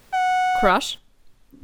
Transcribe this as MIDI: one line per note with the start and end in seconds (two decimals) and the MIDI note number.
0.14 0.69 78